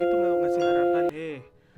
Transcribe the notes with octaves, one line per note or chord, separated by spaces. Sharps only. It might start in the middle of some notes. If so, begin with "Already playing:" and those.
Already playing: F4 C5 F5
F4 C5 F5